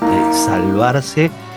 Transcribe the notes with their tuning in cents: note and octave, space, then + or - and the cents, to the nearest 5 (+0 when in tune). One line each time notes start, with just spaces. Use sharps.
A#3 +0 D#4 +40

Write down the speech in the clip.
De salvarse.